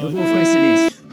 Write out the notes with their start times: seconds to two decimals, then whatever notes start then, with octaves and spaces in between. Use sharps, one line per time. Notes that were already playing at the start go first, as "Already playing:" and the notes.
0.18 E4